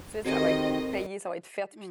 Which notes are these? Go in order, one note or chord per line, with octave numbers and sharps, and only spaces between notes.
D#3 C4 F#4 G4 A4 D#5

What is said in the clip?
de suite, ça va être payé, ça va être fait, puis mm.